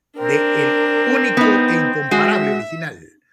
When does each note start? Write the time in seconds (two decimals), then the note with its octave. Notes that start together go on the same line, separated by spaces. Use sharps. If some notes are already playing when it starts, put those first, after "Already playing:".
0.19 C4 D4 A#4
1.37 B3 D#4
2.11 G#3 F#4 E5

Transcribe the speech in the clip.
del el único e incomparable original?